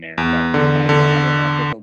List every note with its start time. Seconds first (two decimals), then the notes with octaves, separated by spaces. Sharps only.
0.18 E2
0.54 D3
0.89 D3